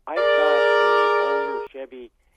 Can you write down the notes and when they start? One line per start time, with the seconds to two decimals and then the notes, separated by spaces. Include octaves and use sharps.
0.17 G#4 A#4 D5